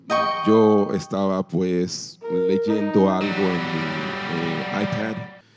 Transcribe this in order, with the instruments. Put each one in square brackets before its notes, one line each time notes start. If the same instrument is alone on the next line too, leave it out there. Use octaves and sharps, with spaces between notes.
[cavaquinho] D#5 G5 C#6
[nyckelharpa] A#4
D#4
[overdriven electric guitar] F#3 G3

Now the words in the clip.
yo estaba pues leyendo algo en mi eh, iPad